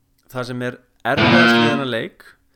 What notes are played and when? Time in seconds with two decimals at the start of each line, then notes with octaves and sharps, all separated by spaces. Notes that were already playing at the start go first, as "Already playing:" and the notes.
1.17 A2
1.23 B2
1.29 A#2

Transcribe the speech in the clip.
það sem er erfiðast við hennar leik